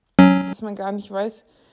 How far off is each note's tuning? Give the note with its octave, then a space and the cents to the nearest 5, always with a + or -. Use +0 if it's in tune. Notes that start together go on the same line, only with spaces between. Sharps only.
F#3 +0 C#4 +0